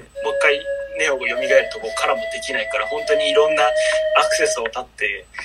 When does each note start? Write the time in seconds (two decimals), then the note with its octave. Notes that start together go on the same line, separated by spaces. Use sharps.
0.15 C#5
1.27 E5
1.34 D#5
1.41 C#5
1.48 D#5
1.57 E5
1.87 E5
2.16 E5
2.97 E5
3.06 D#5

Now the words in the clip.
もう一回ネオが蘇るとこからもできないから本当にいろんなアクセスを立って